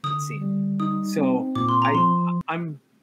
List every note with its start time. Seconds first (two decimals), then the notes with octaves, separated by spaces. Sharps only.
0.04 D3 D#6
0.41 G3
0.80 D#4 D#6
1.18 C4
1.55 A#2 D6
1.69 C6
1.82 A#5
1.94 F3 C6